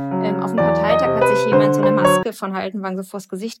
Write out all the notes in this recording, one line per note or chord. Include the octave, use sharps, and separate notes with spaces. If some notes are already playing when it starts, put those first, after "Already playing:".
Already playing: C#3
F#3
E2 D5
D#5
C3
B4
D3 C5
C5
F#3
C#5